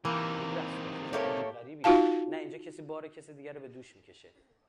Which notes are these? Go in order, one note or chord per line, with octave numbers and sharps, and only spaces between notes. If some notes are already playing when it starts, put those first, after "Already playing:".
C3 D#3 E3 A#3
A3 A#3 G4 C#5
D#4 F4 F#4 F5 A5